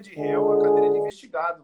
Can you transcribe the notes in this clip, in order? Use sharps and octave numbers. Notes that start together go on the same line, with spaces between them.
C#2 D3 G#3 G#4